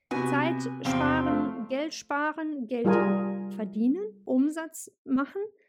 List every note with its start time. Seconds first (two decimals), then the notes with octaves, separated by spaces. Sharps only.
0.11 C3 B3 F#4 G#5
0.85 E2 C3 F3 C4
1.26 A3 F5
2.85 G3 F4 G#4 A#4 G#5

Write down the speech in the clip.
Zeit sparen, Geld sparen, Geld verdienen, Umsatz machen,